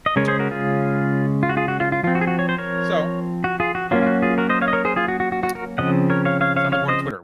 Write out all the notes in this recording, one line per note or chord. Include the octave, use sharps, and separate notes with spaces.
D#5
C#3 G#3 C#4 A#4 C#5
G#4 C5
F#4 A#4
F4 G#4
F4
F#4
F4 G#4
F#4
F4
F4
F3 C4 F4
F#4
G#4
F#4
C#5
C5
A#4 C#5
F#4
F4 G#4
F#4
F#3 A#3 C#4 F4
F4
F#4
F4 G#4
F#4 A#4
C5 D#5
C#5 F5
D#5
A#4 C#5
G#4 C5
F4 G#4
F#4
F#4
F#4
F#4
F#4 A#4
C#3 F3 C4 D#5 F#5
A#4 C#5
C#5 F5
C#5 F5
C#5 F5
C#5 F5
C5 D#5